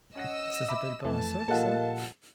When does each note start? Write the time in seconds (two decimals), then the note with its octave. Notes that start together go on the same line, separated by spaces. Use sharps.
0.15 C#4 D#5 F#5 E6 A#6
0.69 E5 B5 D6
1.05 F2 E3 A3 A5
1.48 A#2 F3 G3 A4 A#4 D#5 F5 F#5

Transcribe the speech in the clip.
Ça s'appelle pas un SOC, ça?